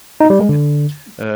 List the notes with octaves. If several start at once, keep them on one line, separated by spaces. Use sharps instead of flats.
D#4
G3
G#3
D3